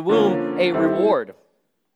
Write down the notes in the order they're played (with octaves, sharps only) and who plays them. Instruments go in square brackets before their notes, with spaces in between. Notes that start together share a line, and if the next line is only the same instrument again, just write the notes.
[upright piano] D3 F3 A#3 C#4 F4
G3 C4 E4 A4